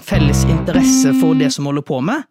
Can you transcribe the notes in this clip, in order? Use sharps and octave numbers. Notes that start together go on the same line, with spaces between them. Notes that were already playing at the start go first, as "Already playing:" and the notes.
C2
C4